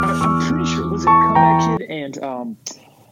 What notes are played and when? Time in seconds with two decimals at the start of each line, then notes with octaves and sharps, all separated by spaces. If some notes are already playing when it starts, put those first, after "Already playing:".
Already playing: E2 D6 F6
0.21 E2 C#6 E6
0.50 E2
0.79 E2
1.07 E3 A5 C#6
1.35 E3 G5 A#5